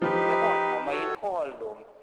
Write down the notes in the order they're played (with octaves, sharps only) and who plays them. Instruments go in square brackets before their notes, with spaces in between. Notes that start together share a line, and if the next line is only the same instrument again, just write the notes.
[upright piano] F3 [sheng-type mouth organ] D#4 G4 B4
[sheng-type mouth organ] F#4 A4 C#5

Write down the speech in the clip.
De nagymama, én hallom,